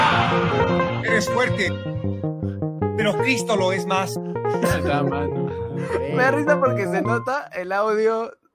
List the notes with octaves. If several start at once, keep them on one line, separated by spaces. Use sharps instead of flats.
A#2 F5
F3 A#4
A#2 G#4
A#4
F3 C5
C5
A#2
F3 C5
A#2 C5
F3
G2
D#3
G2
D#3
G2
D#3
G2 G#4
D#3
G#4
A#2 A#4
F3
A#2 G#4
F3 G#4
A#2
F3
A#2 A#4
G#4
F3 A#4
C5
F2
C#3 F3
F2 A#4
C#3 F3 G#4
F2 A#4
C#3 F3
F2 A#4
C#3 F3
A#2 A#4
F3 C5
A#2 D#5
F3
A#2 C6